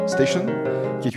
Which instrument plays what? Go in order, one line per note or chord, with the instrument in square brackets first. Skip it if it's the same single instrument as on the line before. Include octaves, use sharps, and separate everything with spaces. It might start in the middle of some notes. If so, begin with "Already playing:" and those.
Already playing: [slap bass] F3 [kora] G#3 C#4
[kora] F#4
C3
D#3
C3
G#3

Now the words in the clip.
Station, qui est